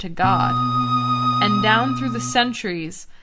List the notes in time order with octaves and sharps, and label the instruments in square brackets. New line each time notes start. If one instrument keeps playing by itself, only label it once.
[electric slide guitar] B2 [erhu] D#6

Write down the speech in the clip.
to God. And down through the centuries,